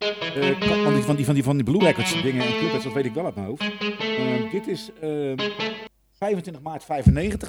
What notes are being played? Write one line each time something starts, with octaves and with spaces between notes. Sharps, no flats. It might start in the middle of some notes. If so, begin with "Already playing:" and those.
G#3
E3
F#3
G#3
F#3
F#3
E3
A3
G#3
G#3
A3
G#3
A3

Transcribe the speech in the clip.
eh, kan- want die, van, die, van, die, van die Blue Records dingen en Clubheads, dat weet ik wel uit mijn hoofd. Ehm, dit is ehm, 25 maart 95.